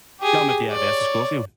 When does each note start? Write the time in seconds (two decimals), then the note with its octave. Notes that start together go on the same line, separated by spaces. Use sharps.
0.20 G4 G#4
0.71 C#5 D5